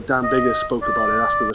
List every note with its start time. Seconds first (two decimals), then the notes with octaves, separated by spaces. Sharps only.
0.23 D#5
0.82 D5